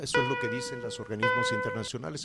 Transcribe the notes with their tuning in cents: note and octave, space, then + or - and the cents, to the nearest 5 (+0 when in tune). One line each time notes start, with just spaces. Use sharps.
B4 -30
B4 +35